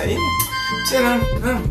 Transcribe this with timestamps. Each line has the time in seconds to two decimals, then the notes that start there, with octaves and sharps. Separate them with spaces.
0.16 C6
0.49 C6 G6
0.91 C5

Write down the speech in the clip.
aí. Não precisa não. não